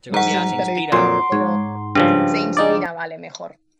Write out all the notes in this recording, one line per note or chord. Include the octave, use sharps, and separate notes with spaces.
G#2 F#5 A#5
F2 A#2 F#3 C6 D6
G#2 C#5
G2 C#3 F3 D4
G#3 D#4 D5